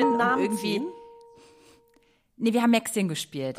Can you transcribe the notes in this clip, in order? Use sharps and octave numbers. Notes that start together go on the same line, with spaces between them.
A#4 A#5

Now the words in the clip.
Ihr mit Namen irgendwie. Ziehen? Nee, wir haben Maxing gespielt.